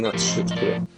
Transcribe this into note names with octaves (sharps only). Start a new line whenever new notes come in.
C5
A2 F3 G4 A#4
C5 D#5
D#5
A#4 D5